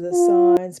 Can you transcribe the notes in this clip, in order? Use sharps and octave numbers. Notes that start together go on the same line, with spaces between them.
F4